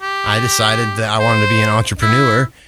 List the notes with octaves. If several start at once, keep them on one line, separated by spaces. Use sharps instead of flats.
G4
C5
E4